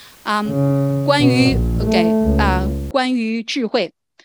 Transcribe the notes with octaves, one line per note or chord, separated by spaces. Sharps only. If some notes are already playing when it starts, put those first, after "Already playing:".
C#3
B2
A#1
A3
C#2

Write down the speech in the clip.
啊，关于给啊关于智慧，